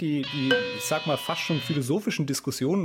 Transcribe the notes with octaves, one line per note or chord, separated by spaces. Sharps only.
C#5 B5
B4